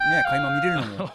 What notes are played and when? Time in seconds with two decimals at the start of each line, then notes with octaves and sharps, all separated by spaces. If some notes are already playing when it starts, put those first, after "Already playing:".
Already playing: G5
0.25 F5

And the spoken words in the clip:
ね垣間見れるのも。